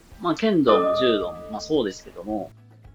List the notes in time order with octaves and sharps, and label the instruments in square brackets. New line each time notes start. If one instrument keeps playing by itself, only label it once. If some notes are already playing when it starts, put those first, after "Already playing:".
[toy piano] A4 D#5 D6 D#6